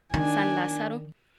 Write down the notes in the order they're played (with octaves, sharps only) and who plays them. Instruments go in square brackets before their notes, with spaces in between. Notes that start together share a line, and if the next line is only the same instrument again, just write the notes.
[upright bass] D#3 [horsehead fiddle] D4 G#5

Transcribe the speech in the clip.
San Lázaro.